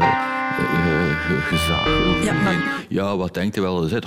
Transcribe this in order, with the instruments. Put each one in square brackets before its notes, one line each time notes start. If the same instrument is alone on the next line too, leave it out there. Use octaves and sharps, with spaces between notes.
[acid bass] C4 [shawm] D4 [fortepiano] C5 G5 A#5
[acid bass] E2 [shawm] D5
[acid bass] F1 [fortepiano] D#3
[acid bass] C3 [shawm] G#4
[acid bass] C#4